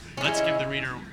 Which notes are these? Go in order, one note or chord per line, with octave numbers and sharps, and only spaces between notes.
G#3 C#4 D4 E4